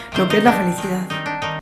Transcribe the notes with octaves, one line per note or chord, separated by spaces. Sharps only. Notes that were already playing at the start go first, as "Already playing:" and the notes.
Already playing: A#3
C3 D#3 G3 C4 C5
D#4
A#2 G3 C4 D4
D#3 G#3 C4
D#3 G3 C4 D#4
D4
D#3 G3 D#4